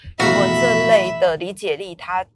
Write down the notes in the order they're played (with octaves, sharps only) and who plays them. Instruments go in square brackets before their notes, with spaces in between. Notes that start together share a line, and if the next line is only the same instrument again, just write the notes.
[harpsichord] A1 F5 A#5 [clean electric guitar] F2 B2 [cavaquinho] F#4 [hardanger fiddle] E5 B5